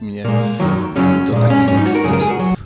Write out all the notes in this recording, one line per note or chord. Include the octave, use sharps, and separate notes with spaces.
A#2 G#3 A#3
F#2 D#3 F#3
F#2 C#3 F#3 C#4
A#2 G#3
C#4
G#2 F#3 C#4 D#4
F#4
A#4
F#2 C#3 G#3 G#4
A#4
G#4
F#4
F#3